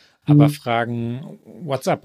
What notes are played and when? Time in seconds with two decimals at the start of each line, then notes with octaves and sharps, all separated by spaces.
0.28 D3